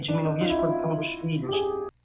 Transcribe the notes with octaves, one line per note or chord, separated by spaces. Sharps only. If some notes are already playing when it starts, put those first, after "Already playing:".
D4
D#4
F4
E4
F4
G4
G#4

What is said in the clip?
diminuir a exposição dos filhos,